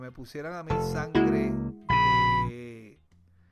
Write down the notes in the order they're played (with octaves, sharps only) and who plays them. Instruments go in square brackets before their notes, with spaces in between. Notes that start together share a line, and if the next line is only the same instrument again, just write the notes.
[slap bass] F1 [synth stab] A4
[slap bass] C#2 A#3 [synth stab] G#3 E4 F#4
[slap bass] A#1 C#3 [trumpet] B5